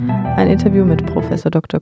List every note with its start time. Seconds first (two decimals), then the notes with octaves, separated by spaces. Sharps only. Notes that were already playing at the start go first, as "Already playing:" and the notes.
Already playing: B2
0.09 G3 E5 A5
0.25 E2 D5 G5
0.40 E2
0.56 B2
0.72 G3
0.87 E2 G4
1.03 E2 E4
1.19 B2 E4 A4